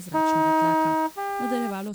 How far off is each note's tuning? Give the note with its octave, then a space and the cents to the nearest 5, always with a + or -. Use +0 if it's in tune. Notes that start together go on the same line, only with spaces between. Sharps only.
D#4 +30
G4 +30